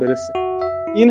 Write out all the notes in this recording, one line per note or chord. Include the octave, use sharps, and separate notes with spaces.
E5
F#4
E5
E4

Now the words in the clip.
برسه. این